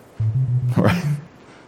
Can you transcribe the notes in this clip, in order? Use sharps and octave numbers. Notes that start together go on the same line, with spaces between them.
A2
C3
B2
B2
F3
F3
D3